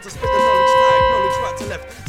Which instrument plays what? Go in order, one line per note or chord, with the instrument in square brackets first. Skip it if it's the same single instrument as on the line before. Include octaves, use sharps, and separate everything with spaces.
[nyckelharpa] C5 B5